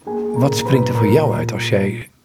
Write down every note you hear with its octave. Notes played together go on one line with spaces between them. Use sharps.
A#3 G#4 G#5
A#4 A#5
A#2
A#5
B4 B5
A#2 A#4 A#5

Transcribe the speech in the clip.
wat springt er voor jou uit als jij